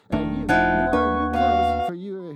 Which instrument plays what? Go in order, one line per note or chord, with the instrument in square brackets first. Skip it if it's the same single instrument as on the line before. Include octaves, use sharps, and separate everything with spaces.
[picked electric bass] E1 A3 D4 [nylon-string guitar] D#3
[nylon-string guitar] F3 D#4 E4 [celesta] F#5 F#6 G#6
[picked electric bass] D#2 A#3 D4 [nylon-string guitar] B4 [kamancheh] C#6
[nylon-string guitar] B3 [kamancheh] F#4 F5